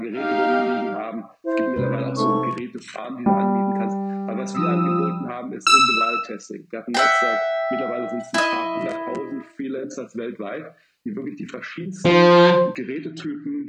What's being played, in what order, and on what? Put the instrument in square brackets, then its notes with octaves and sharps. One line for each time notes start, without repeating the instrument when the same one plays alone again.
[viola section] D#4 G4 F5
[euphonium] E4 [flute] C5
[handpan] C3 G#3 B4 [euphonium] C#4
[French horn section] G#2 A3 [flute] C#6
[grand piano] G3
[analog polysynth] F3 D#6 E6
[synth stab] E6
[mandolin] E5 F#5 G5
E4 D#5
[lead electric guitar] F3 [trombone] C5